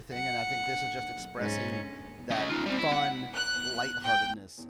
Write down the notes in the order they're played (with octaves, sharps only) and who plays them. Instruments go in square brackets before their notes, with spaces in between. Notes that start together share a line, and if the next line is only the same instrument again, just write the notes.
[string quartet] F#5
G#2 C#4
[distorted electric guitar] C#4 D#5
D#4 F4
G3 C4
E4
F#5
[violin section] F#6
G5